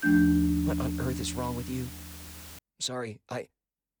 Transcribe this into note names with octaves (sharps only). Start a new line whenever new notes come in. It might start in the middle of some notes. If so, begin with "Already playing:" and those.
D#2 F3 A3 D4 G6